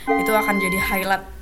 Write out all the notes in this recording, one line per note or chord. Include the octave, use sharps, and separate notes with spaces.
C#4 A4 F5 C6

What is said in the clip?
itu akan jadi highlight